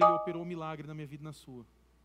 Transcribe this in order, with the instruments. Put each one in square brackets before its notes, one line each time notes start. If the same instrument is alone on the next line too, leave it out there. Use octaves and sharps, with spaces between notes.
[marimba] D#5 G#5 D6 D#6